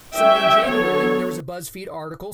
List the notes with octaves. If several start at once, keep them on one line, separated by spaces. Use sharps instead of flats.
E3 G3 C#4 E5 G5
D3 F#3 B3 A4 C#5